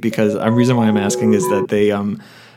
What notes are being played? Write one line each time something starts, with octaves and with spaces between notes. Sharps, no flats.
C#5
C#5
B5
C#5
G#5
F#4
B4
F#4
B5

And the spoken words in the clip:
Because the reason why I'm asking is that they um